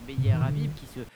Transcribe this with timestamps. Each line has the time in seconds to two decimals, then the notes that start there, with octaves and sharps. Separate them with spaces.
0.18 C3
0.25 G#2
0.33 D#3
0.41 B2
0.48 D3